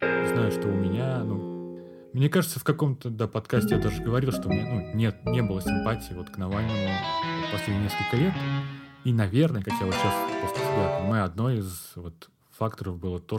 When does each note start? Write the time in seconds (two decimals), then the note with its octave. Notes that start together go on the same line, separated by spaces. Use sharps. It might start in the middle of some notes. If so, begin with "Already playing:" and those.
0.02 F2 G#4 A#4 C5
3.57 B2 G#3 A3 F6
3.71 G1 D#3 E3 E4 F#4 A6
4.32 F#3 C4 D#5
4.48 F2 D#3 F#4 D#5 B6 D#7
5.26 G#1 F3 A4 D#5 D7
5.65 A#1 G#3 C#4 G5 F#6 D#7
6.52 E2
6.69 C#5
6.88 G4
7.04 E4
7.23 E3
7.42 D#4
7.67 E2
7.90 G#4
8.15 D#2
8.35 C#3
9.70 A#3
9.92 G3 E4 B4 F5
10.28 G3 E4
10.55 C#3 G3 A3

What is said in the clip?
знаю, что у меня, ну, мне кажется, в каком-то да, подкасте я даже говорил, что у меня ну, нет, не было симпатии вот к Навальному последние несколько лет. И, наверное, как я вот сейчас после тебя понимаю, одно из вот факторов было то,